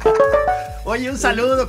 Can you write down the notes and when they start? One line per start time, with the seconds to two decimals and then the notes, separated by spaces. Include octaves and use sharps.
0.06 A4
0.20 C#5
0.33 D5
0.48 F#5